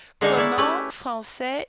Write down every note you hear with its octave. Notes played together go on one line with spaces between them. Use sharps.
D3 G#3 A#3 D#4 F5 G#5
E4 C#5 D5
A3 C#4 E4 G4 B4